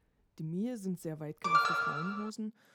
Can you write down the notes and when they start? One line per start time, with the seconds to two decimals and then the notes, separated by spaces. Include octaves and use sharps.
1.44 D6
1.55 F6
1.65 E6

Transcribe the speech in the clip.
Dimir sind sehr weit geraffte Frauenhosen